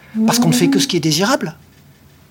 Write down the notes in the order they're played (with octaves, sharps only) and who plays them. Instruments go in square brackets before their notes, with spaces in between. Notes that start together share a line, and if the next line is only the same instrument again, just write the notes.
[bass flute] A3
A#3
B3
B3
C#4